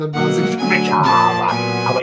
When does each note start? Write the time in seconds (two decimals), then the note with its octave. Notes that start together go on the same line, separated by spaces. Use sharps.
0.12 B2 F#3 A#3 F#5
0.57 D3 F#3 A3 G#5
1.03 A#2 F3 A#3 A5
1.48 A#2 F#3 B3 G#5